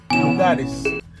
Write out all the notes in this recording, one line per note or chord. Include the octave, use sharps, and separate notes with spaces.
B2 E3 B3 C#4 G#5 E7
A1
G#4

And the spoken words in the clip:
lugares